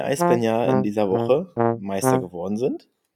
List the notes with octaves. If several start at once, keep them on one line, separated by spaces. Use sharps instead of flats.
F3
C3
A#2
A#2
C3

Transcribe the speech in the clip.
Eisbären ja in dieser Woche Meister geworden sind.